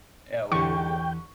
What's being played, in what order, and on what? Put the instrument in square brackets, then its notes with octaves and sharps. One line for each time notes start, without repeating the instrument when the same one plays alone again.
[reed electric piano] E2 E3 [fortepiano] D3 G4 [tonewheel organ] G5 [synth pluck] C#6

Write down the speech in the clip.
é, o,